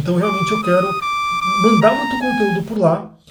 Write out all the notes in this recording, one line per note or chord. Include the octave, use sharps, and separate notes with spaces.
D6
D#6
D6
D6
A#5
G#5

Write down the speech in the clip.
Então, realmente eu quero mandar muito conteúdo por lá